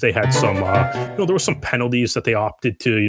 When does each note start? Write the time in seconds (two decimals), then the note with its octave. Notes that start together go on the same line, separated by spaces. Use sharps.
0.23 C3
0.34 D3 B4
0.45 C5
0.55 D5
0.65 F5
0.75 C3
0.95 B2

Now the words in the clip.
They had some, uh, you know, there were some penalties that they opted to, you